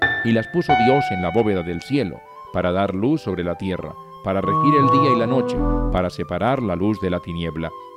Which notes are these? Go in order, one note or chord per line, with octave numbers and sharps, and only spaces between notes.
A6
F#5
D#3 C#6
A#2 E3
B3
E1 D4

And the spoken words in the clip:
Y las puso Dios en la bóveda del cielo, para dar luz sobre la tierra, para regir el día y la noche, para separar la luz de la tiniebla